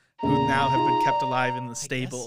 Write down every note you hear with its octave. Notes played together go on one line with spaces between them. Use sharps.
E2 A#2 C#3 A#5
D#4 F4 G#4
D5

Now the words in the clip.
who now have been kept alive in the stable.